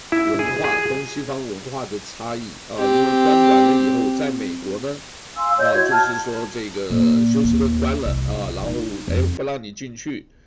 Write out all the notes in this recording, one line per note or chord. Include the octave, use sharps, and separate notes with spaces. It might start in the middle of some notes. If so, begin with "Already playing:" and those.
E4
G#4
G#4
C4 G4
F5 G#5 C6 E6
C#5 D#5 G6
E4 F#4 G#6
A5 F6
A#2
D#2
C2
D#4
F2